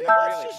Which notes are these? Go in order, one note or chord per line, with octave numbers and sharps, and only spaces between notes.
E5 A5 E6 G6